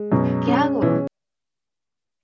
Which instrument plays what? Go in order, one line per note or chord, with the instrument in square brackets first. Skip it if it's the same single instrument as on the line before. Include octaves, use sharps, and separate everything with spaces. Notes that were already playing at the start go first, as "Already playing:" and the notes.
Already playing: [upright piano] G#3
[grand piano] F#2 B2 [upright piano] C#4
[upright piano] C#4
[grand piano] B2 E3 [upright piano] C#4